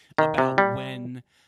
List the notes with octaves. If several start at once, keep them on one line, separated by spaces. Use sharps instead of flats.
D#3
C3
G3